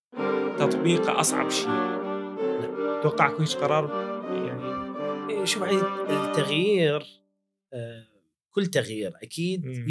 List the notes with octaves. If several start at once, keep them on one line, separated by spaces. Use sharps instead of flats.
D3 G3 C4 A#4
D#3 F#3 A3 C4
G3 C4 A4
D#3 G3 C4 G4
F#3 A#3 D4
G3 D4
D#3 F#3 C4 A4
G3 D4 A#4
D3 A3 D4
F#3 C4 C5
G3 A#3 D4 D5
D3 F#3 C4 D#5
G3 C4 D5
D3 G3 C4 D5
G3 D4 A#4
G3 C4 D5
G3 D4 D#5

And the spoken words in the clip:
تطبيقه أصعب شيء لا. تتوقع اكو قرار يعني إيه شوف التغيير آه كل تغيير أكيد مم.